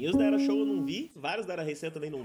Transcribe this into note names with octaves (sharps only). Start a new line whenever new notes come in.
C#4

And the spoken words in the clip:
E os da Era Show eu não vi, vários da Era Recém eu também não